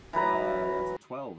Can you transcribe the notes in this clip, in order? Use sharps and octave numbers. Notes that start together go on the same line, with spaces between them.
E3 F#3 B4 A#5